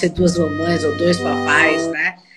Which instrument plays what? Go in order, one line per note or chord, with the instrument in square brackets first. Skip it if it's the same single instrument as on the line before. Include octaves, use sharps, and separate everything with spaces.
[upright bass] G2 C4 [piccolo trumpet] D#5
[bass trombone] A#1
[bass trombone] B3 [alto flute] G4
[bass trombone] E3 [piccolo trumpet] D#5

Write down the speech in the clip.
ser duas mamães ou dois papais, né?